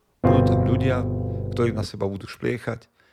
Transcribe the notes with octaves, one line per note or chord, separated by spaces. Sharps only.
G1 B2 C4 F4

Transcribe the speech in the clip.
Budú tam ľudia, ktorí na seba budú špliechať,